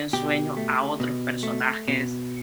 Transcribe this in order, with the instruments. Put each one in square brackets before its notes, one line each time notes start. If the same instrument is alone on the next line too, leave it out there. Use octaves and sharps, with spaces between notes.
[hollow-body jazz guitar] B2 G4
A3
B2
A3
B2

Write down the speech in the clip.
en sueño a otros personajes,